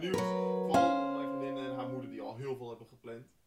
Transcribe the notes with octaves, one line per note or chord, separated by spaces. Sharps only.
F#3 A#4 B4
C#4 C5 F5